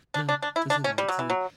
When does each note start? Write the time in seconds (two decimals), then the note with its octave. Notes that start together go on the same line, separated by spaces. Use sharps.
0.14 D4
0.29 D4
0.42 D4
0.56 E4
0.70 D4
0.84 C#4
0.98 G3
1.08 F#3
1.19 E3
1.30 F#3